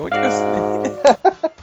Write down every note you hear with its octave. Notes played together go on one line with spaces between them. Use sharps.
G#2 F#4 D5 F5